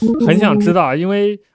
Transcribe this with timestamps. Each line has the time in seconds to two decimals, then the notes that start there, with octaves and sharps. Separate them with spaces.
0.02 A3
0.08 A#3
0.14 D#4
0.20 A#3
0.26 G#3